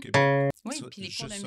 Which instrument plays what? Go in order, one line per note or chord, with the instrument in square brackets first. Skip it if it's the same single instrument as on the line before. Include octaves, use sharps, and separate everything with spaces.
[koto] C#3